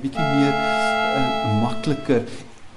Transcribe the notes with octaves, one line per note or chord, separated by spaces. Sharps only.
A3 E5 F5 G#5